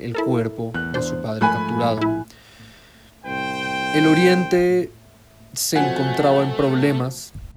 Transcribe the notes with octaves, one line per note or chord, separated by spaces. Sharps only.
E4 A4 A#4
E2 F#6
D4 C5
G#2 F3 A3 G#5 B5 F#6
A#1 A2 E4
C2 C5 G5
F3 F#3 A3 C4 F#5 G#5